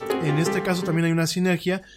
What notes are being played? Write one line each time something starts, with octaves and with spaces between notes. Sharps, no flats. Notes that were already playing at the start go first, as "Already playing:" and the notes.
Already playing: B2 G4 A4 A#4
C4 F#4 G#4
F4 G4
G3 G4 A4
G3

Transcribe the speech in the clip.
en este caso también hay una sinergia